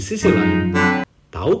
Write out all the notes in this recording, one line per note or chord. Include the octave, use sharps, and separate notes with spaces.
F#2 F3 G#3 D#4
D3 F#3 C4 B4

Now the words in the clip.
sisi lain, tahu